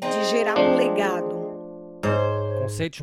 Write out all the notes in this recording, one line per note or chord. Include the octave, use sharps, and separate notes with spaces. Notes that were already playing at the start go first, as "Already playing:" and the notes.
C4 D#4 G#4
F3 A3 D4
G#2 C5 C#5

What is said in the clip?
de gerar um legado. Conceitos